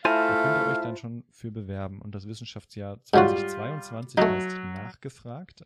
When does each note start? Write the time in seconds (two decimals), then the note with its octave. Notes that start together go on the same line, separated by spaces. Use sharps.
0.05 A3 E4 F4 C5 E5 F5 G#5 A5
3.14 G#2 F#3 G3 F4 F#4
4.18 F#3 A3 D#4